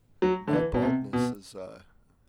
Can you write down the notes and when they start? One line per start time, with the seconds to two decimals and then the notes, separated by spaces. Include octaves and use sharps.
0.22 F#3
0.47 D3
0.53 E3
0.74 B2
0.82 C3
1.13 B2